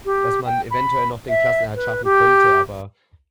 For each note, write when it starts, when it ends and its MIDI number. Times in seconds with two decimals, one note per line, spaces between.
0.05 0.40 67
0.46 0.61 79
0.71 1.08 83
1.29 1.63 76
1.75 2.02 71
2.04 2.61 67